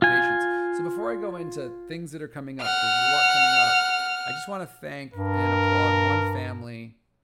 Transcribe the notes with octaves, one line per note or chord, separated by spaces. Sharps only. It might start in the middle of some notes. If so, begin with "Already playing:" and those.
F4 G#5
F#5 F6
G2 A#4